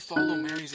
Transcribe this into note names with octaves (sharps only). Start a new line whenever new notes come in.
D#4 F#6